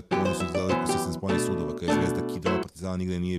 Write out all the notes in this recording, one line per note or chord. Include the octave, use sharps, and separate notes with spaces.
F#2 E3 B3 G4
C5
E5
D5
F#2 E3 B3 C5
G4
B2 A3 D4
B2 A3 D4
F#3 A3 E4 C5